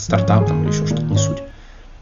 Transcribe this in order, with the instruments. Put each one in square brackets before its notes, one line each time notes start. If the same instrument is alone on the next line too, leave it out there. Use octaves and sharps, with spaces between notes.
[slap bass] F3
[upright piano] C#4
[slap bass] F3
[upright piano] G#4
[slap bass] D#3
[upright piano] G#3
A#2
C#4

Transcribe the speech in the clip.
стартап там или еще что-то, не суть.